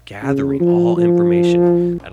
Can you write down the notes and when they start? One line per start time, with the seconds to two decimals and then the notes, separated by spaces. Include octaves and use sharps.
0.22 C#3
0.60 F3
0.97 F3